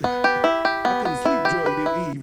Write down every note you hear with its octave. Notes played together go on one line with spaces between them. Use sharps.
B3
G4
E4
G4
B3
B3
E4
G4
B4
E4